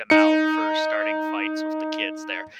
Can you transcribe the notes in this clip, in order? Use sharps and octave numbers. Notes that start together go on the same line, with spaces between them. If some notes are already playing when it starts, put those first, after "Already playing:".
D#4 C#7